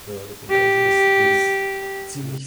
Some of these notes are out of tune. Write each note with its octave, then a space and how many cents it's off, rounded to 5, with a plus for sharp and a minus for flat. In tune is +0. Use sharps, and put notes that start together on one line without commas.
G4 -5